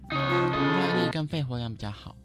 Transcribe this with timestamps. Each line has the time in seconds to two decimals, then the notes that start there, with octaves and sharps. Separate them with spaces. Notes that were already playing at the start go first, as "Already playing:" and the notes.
0.12 D#4 C#5
0.29 F3
0.53 C#3 A4 D#5
0.93 B2